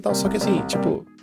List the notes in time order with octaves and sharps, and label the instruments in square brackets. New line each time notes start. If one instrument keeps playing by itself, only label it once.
[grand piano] C3 G3 A#3
C2
C3 G3 A#3
C2
C3 G3 A#3